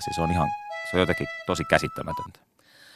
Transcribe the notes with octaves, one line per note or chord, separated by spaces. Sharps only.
G#5
E5
E6
B5